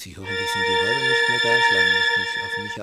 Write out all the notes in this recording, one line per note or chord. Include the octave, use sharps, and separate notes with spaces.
A#4 A6